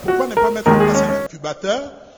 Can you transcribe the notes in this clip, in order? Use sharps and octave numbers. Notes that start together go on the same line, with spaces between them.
F#4
A#4
D#2 D#3 G#3 A#4
G#4
C#4
C#4